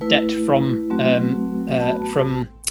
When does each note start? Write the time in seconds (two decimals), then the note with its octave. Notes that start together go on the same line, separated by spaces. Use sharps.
0.01 A3 E4 B4
0.90 F#3 A3 C4 F#4
1.80 B3 F#4 A5